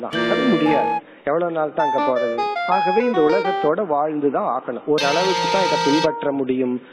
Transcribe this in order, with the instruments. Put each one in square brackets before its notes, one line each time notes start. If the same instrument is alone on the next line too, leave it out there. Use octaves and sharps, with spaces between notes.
[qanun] E3 [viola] A#3 D5 [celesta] F4 G6 F#7
[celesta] A#4 A5 [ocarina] G#5
[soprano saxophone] A5
D4
D5
G#4
F5
G#5
B4
F#4
A#4
G4
[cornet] A#4 [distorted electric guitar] C5 A5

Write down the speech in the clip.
தான் அது முடியாது. எவ்வளவு நாள் தான் அங்க போறது? ஆகவே இந்த உலகத்தோட வாழ்ந்துதான் ஆகணும். ஒரு அளவுக்கு தான் இதை பின்பற்ற முடியும்.